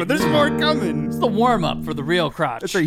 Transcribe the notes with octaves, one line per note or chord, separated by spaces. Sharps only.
F2 D#3 G3 A3 A#3 A#4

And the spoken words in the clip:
Right. There's more coming. It's the warm up for the real crotch. That's right.